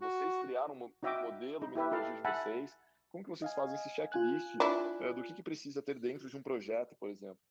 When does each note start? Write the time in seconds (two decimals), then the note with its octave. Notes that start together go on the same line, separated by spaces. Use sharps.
0.01 F#4
1.03 D#4 F#4 D#5 E5 G5 D6
1.62 D#4
1.75 E4 G4 B4 E5
1.92 D#4 A4 F5 A5
2.25 E5 F#5 G#5 A5 B5
3.42 D#5 F5 G#5
4.12 F4 G#5 F#6
4.60 D4 E4